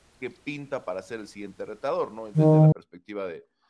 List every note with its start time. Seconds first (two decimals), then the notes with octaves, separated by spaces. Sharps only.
2.35 D#3